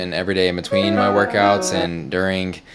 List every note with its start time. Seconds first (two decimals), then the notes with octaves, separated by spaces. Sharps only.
0.71 C#5
0.83 E4
0.97 B3
1.14 F3
1.26 A#3
1.41 D#4
1.56 F#3
1.73 E3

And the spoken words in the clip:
and every day in between my workouts and during,